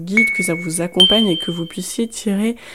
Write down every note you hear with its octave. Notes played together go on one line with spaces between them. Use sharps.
C#7
G7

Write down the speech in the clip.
guide, que ça vous accompagne et que vous puissiez tirer